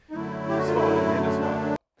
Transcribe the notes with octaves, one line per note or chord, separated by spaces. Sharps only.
D#4
F#2 D3 F#3 A3 E4
G4
F#4
F4
E4
D4